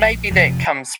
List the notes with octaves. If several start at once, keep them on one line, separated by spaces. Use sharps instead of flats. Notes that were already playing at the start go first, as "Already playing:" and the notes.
Already playing: A#1 A#2
F1 F2 C3 F3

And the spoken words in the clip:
maybe that comes